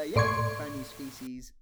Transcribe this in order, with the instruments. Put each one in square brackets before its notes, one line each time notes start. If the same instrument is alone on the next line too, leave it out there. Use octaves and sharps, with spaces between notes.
[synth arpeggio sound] A2 D5 C6 C#6 G#6